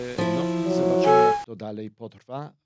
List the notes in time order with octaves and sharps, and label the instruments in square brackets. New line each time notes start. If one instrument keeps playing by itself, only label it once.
[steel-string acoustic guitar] F3 E4
[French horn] F#3
[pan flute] A4 [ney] G#5